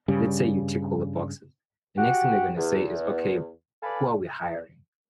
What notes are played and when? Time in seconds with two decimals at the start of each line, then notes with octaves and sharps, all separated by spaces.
0.08 G2 C#3 G3
1.98 F#4 G4 F#5
2.57 E2
3.83 A4 B4 D5 F5 G#5 B5